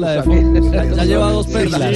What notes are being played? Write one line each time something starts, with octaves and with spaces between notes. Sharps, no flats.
B1 E4